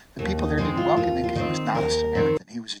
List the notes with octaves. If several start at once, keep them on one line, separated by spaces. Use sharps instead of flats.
D#2
D#4
D#3 G#3 C4 D#4
F4
D#2 F4
F4
D#3 C4
D#2 A#4
D#3 C4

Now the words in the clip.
The people there didn't welcome him because he was not a Samaritan, he was a